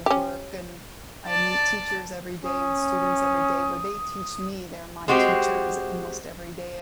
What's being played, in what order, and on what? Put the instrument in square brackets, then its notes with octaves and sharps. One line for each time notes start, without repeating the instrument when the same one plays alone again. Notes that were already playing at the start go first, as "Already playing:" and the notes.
[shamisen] C#4 G4
[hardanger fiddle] D5 A5
[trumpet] C#4 [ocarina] D#6
[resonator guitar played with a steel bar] G#3 C4 F#4 G4